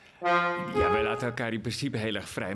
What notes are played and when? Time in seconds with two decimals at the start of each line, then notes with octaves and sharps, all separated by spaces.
0.23 F3
0.75 G#4